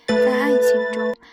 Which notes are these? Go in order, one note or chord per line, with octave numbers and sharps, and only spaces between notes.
A3 B4 A6